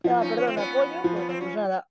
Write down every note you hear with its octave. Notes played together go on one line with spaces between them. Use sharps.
F3
C#4 D#4
C#4
C4
B3 C#4
F3
B3
C4
C#4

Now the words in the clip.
ah, perdón, a Pollo. Bueno, pues nada,